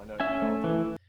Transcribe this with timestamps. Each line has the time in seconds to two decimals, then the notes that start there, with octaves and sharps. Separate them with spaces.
0.20 C#4 E5 G#5
0.42 A3
0.64 E3